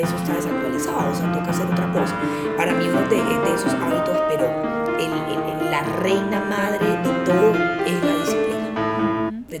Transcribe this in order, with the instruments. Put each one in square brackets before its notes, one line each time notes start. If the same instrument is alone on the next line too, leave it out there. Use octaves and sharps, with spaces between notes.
[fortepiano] F2
D3
C4
D3
F2
F3
F2
F2
G2
D3
A3
C4
C3
A#3
G3
C3
D#4
D#4
D#3
A#3
F4
D#3
D#3
F4
A2
G3
G3
G3
F3
C4
F3
F4
G4
D4
A3
A3
A2
A2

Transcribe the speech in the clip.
eso está desactualizado, o sea, toca hacer otra cosa. Para mí uno de, de esos hábitos, pero el, la reina madre de todo es la disciplina, de